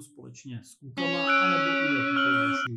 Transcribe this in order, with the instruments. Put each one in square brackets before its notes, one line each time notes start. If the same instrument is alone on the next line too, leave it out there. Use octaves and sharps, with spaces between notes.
[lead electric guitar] C#4
[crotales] E6 F#6 D7
F6 F#7